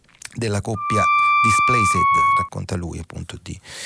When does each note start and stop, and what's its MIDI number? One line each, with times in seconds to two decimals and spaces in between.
0.77 1.90 86
1.94 2.42 85